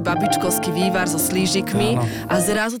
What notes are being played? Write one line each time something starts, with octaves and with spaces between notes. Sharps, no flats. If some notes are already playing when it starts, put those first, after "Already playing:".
Already playing: A1
D#3
G5
F5
D4 G5
A3
A3
A3 F5
D4
F2
D#3
A#3
A#3
A1
A1
F3 D#5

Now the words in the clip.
babičkovský vývar so slížikmi Áno. a zrazu